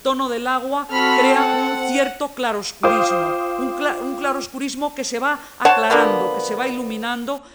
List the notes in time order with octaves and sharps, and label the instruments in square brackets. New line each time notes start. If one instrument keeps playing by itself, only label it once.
[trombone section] C4 [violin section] F#4 B5 F6 [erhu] A4
[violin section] F#5
[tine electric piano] F4 G5 D6 [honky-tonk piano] C5 F5 D#6
[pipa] C5 C#5 F#5 A5
D3 F3 A#3 B3